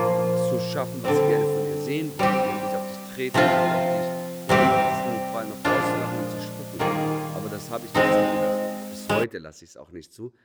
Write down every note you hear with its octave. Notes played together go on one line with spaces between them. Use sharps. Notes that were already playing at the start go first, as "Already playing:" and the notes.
Already playing: A#2 F3 A#3 F4
D3 G3 C4
G3 C4 G4
C3 F3 C4 F4
C3 G3 C4 G4
A#2 F3 G#3 D4 F4
D#3 G3 A#3 F4 G#4
G#3 C4 D#4
G#3